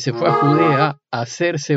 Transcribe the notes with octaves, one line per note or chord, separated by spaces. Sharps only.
A#2
A#3 G#4
A#2
A#3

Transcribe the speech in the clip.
se fue a Judea a hacerse